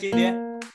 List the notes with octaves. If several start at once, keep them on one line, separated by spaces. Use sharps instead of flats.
A#3